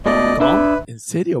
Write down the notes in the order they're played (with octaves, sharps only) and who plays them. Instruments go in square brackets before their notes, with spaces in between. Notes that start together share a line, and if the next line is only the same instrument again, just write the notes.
[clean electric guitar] C#2 B2 A3 [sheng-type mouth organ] D5 D#5
[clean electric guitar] D4 E5 [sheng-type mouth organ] B4